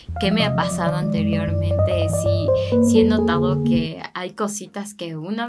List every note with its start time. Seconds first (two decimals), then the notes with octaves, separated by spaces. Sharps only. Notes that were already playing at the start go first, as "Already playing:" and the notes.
0.09 E2
0.16 F5
0.25 F3
0.31 E5
0.40 C3 D#5
0.55 F3
0.63 D5
0.71 F3
0.86 D#3 D5
1.02 G#3
1.17 F#2
1.33 D#3 D5
1.48 F#2
1.64 F#2
1.71 D5
1.79 G2 D#5
1.91 D#5
1.95 G2
2.02 D#5
2.09 E3 D5
2.25 G2 D5
2.41 G2
2.48 C5
2.56 G2
2.72 A#3 B4
2.87 A#3
2.95 A4
3.02 F2
3.18 A#3 G#4
3.34 D3
3.49 D3
3.65 A#3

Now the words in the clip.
qué me ha pasado anteriormente, sí, sí he notado que hay cositas que uno a